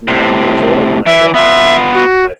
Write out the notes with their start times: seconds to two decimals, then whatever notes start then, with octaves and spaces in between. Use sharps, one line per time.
0.08 A2 C3
1.06 E3 E5
1.34 B3 F4 E5
1.94 F#4